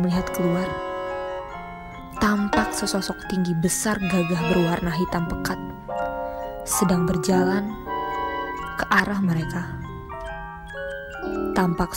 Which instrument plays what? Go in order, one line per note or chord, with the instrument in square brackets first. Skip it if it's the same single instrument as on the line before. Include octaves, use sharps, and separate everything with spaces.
[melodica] F#3 G#3 C#5 B5
A4
G3 G#3 F4
[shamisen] D#4 F#4
[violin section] F5 D#6
A#3 E5 E6 G#6
[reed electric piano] B5
F#3 C#4
C5 D5 F5 G#5 A#5
G5 A5 C6 C#6 D#6
F#4 D6
B2 B3 C#4 F#4 G5 F#6
[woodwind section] F#2 D3 D#4 C#5 G5 B5
[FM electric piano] C3 F3
E5 A#5 D6
C#5 F#6
G#3 D4 E4 F#4